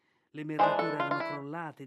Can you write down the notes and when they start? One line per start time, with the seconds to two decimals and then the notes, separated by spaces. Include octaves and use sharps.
0.59 E3 G#3 D4 C5
0.79 A4
1.00 F4
1.11 F4
1.20 E4